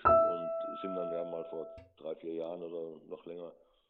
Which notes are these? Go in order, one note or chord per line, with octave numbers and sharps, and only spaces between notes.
E5 E6